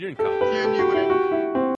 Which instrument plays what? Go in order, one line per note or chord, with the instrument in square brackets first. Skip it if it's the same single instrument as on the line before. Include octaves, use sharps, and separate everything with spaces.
[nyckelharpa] G4 [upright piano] A4
[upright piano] B4
A4
F#4
E4
F#4
E4
C4